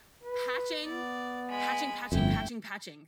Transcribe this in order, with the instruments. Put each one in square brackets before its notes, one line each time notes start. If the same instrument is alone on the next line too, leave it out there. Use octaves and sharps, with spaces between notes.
[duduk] B4
[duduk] B3 [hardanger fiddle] D5
[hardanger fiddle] G#3 B5
[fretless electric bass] G1 F2 [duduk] A3 [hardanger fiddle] E4 G5